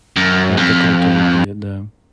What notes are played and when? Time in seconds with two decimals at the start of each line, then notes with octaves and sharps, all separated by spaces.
0.16 F#2
0.57 F2